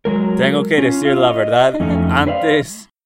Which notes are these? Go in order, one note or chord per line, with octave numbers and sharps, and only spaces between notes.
F#3 G#3 A#4
C#4 F4
F4 F5
D#5
F2 A3 C#4 D#4
B4 C5 D5 E5 F5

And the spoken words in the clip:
Tengo que decir la verdad, antes